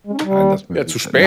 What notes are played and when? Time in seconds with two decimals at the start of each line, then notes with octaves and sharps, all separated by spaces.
0.07 G#3
0.12 C#4
0.18 D#4
0.23 G3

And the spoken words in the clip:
Nein, das Ja, möchte zu ich- spät.